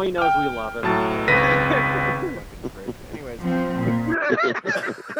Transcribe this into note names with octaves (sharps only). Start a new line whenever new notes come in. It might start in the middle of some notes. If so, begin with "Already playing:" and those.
G5 F6
A2 F#3 A5 A6
G#1 C#2 B4 A#6 B6 D#7
F3 C4
A#2